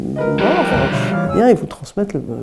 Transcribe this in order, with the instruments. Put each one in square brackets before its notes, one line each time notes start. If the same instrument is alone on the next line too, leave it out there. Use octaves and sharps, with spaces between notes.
[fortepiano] A#4 B4 D#5
[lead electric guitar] F3 G3 [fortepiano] D#4 G4 B4 [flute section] A#4 G5 F#6
[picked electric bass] C#2 G#2 D3
[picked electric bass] B2 D3 [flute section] C#5 E5 F5
[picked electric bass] E3 G3 [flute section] C#5 D6 [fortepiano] F5 F6
[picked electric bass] F1 [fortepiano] C#5 [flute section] G#5 E6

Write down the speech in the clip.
mord, eh bien, il vous transmet le,